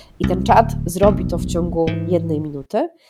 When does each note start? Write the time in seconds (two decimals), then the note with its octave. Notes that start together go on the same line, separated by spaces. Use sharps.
0.23 C2
0.48 D1
1.03 F1 B1
1.87 G#2 E3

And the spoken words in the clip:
I ten czat zrobi to w ciągu jednej minuty